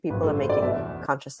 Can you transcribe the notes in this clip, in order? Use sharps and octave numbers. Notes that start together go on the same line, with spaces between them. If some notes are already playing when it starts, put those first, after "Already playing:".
A1 G2 F3 B4
A4
C5
D5
E2 B2 E5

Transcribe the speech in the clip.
people are making conscious